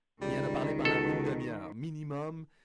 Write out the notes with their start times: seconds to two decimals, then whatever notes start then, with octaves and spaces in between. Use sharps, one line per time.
0.21 C#2 D#3 G3
0.85 B2 A4